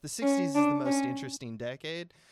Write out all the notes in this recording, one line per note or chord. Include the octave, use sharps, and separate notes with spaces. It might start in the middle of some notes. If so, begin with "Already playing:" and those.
C#4
D4
C#4